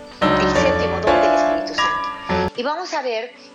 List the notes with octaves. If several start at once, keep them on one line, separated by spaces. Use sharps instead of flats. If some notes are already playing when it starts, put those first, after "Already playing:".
C#2 F#3 D4 D#4 E6 G7
F2 C#5 D5 A6
D4 E4 F4 C5 C#5 G#5
B5 D6 G#6 A#6 F7
F2 F#3